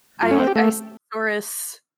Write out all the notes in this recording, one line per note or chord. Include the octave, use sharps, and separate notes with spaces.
F4
C#4
C4
G4
A3